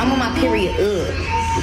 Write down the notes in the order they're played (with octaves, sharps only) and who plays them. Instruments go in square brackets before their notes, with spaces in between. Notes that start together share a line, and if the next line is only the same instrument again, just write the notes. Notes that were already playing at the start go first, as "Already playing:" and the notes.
[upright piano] E2 C#3 F#3 [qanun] B3
[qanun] E4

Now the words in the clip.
I'm on my period, uh.